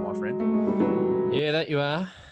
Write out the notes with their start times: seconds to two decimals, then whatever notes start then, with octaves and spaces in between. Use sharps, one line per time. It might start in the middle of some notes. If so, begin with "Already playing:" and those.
Already playing: F#3 G#3
0.40 A3
0.54 G#3
0.67 G3
0.80 E3 F#3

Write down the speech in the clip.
my friend. Yeah, that you are.